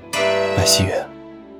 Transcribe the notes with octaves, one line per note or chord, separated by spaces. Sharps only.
G2 A#3 B4 D5 E5